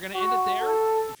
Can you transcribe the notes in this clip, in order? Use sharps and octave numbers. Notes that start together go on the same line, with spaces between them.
F#4
A4